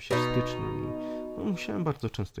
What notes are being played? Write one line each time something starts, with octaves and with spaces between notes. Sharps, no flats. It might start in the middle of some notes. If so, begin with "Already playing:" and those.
B2 D#4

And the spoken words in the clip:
się w styczniu i no, musiałem bardzo często